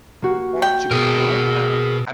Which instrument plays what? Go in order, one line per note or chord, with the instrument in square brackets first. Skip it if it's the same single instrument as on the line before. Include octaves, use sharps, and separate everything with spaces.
[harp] A#3 F#4
[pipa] G5
[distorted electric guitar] B2 [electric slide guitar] G#4 A#4